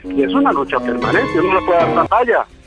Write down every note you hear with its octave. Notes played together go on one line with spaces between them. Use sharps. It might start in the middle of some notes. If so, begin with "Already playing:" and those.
F#2
B2
G#2 B4 A5 C6 C#6
A#2 G3 D#4 E4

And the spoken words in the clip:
y es una lucha permanente, uno no puede dar papaya.